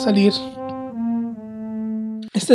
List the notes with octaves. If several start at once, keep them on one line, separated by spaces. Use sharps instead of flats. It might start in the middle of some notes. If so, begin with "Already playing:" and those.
Already playing: C4
C4
A#3
A3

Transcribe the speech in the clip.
salir. Esta